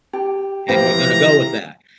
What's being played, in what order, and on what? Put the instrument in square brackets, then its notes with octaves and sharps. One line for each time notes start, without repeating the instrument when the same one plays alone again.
[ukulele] G4
[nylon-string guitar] C3 E3 F3 [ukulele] G4 C5 F5 [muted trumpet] A#5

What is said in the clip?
and we're gonna go with that.